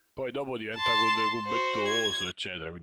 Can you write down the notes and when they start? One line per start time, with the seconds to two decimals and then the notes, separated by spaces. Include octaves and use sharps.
0.75 A5 C6
1.46 F#4 C5
1.87 G#6